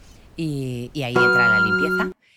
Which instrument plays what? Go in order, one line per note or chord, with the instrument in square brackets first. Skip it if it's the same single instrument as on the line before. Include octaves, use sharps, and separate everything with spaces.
[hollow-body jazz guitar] F#3 F#4 B4 [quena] F6